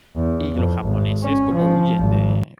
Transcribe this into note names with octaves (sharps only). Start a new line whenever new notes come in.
E2
F2
G#1
C#4
F3
G#1